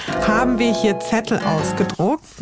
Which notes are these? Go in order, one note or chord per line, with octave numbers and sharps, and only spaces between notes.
C3 E3 F3 G3 G#3 F4
B2 A3 G#5
D2
G#3 D5
G#2 F#3 C4 A5